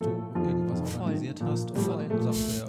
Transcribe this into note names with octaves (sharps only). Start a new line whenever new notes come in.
A2 F3 A3 A4
F2 D#3 F3 F4
F2 D#3
G2 D#3
A#2 F3
A2 F3 G3
A#2 F3 A3